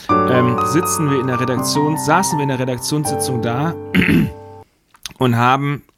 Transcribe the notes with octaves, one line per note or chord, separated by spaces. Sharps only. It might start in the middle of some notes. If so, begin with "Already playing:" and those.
G2 F#3 A3 D6
C6
D#6
D#6
D#6
D6
C3 G3 C6
A#5
A5
A#5
A#5
A5
G2 D3 A3 G5